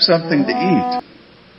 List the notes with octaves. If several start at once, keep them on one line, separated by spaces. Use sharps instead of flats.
E3
F#3
G3
A3
B3